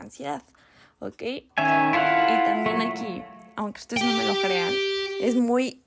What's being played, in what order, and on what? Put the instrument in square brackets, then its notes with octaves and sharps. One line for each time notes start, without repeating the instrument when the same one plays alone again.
[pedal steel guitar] D#3 C#4 E5 G#5
E4 F4 A4 F5 F#5
F#3 A3
[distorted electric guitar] G4 G5